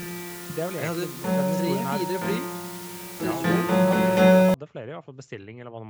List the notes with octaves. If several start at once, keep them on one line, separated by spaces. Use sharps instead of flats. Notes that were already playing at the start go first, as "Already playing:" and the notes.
Already playing: F3
F#3
F3
E3
F3
F#3
F#3
F#3